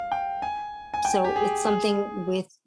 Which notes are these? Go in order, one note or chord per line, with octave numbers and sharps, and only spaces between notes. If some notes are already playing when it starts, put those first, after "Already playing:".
Already playing: F5
G5
G#5
G#5
G5
G4
G#4
G#4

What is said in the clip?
So it's something with